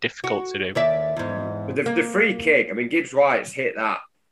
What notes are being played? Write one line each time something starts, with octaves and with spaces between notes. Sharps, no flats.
F#4
D#2 D5 E5
E2 G#2
A#3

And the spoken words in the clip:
difficult to do. Mm. But the, the free kick, I mean, Gibbs White's hit that.